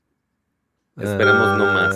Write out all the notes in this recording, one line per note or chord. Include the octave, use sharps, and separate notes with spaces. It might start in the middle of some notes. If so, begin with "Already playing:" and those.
G4 F6